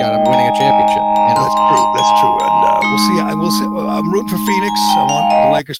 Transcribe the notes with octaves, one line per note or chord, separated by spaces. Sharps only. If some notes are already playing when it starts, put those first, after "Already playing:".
Already playing: G#3 D#4 D#5 G5
A#5
G#5
G#5
A#5
A#5
C6
A#5
A#5
G#5
A#5
G#3 D#4 C6
A#5
G#5
G5
F5
D#5